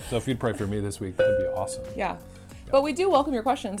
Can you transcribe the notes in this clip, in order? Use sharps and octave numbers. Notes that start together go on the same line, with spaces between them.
C5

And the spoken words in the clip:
So if you'd pray for me this week, that would be awesome. Yeah. But we do welcome your questions.